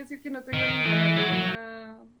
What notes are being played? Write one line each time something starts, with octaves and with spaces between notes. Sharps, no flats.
D#3
E3
F#3
F#3